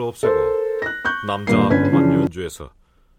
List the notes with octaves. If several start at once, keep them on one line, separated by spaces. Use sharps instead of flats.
A4 A#4 C5 C6
F#6 A#6
C#6 F#6 G6
D#1 G2 A#3 C7
G1 D3 C#4 B4 G#6 B6
C#3 E3 F3 C#4 D4 G#4